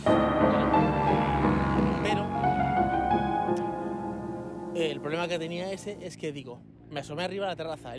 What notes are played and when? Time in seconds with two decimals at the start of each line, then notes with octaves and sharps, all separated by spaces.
0.06 A#1 G#2 E3 A3 C4 D#5
0.40 A#1 G#2 E3 A3 C4
0.73 G2 D#3 G3 A#3 A5
1.07 G2 D#3 G3 A#3 G#5
1.42 F#1 F#2 D#3 G#3 B3
1.75 F#1 F#2 D#3 G#3 B3
2.09 F#1 F#2 C#3 G#5
2.35 F5
2.43 F#1 F#2 C#3 F#5
2.60 F5
2.76 A#1 A2 F3 G#3 F#5
2.93 G5
3.04 G5
3.10 A#1 A2 F3 G#3 G#5
3.45 A1 A2 F3 G#3